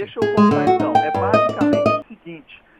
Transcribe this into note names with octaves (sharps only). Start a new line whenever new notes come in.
G#4
G#3
D3
F#4
D#4
G5
G2
D#5
D5
D4
D5
D#5